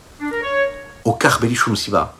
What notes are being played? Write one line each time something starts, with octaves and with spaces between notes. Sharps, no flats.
D4
A#4
C#5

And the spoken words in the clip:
au Karbelishum Siba.